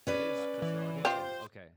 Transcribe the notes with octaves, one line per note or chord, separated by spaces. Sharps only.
C#4 B4 D5
E3
F4 G4 C5